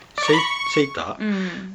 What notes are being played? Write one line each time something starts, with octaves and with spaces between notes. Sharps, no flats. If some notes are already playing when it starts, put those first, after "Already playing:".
D5
C#6
A#5
B5
C#6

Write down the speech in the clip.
セイセイター、うん。